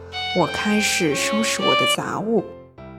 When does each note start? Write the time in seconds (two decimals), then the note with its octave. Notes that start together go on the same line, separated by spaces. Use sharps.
0.13 F#5
0.44 G5
1.09 C#4
1.60 D5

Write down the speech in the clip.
我开始收拾我的杂物。